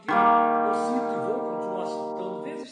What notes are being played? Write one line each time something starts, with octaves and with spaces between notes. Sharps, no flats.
D#3 G3 A#3